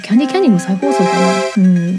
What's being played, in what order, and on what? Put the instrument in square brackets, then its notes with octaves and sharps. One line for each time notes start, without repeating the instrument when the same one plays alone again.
[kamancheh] C4
[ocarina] G4 [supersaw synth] C5 E5 D7 [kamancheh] G#5